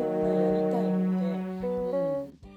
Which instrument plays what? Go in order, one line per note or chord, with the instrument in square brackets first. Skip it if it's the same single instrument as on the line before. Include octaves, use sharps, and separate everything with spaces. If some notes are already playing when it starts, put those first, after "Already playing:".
Already playing: [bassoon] D#3 [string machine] F#3
[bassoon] B3
C#4